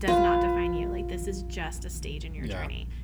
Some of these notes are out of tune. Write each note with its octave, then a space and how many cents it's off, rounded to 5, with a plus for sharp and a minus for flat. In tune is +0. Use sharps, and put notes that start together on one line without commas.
F4 +0 B4 +25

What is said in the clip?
does not define you. Like, this is just a stage in your Yeah. journey.